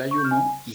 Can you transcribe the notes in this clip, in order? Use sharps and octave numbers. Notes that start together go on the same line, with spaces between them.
C#6
G6
F6
G#5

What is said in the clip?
ayuno y